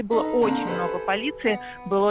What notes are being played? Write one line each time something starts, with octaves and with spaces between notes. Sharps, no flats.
D#4 A4 B4
D3 A#3 C4 D4
G4 A4 B4 C5 G#5
B3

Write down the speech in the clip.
было очень много полиции, было